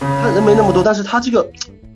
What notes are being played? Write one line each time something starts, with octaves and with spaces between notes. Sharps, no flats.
C#3
C#2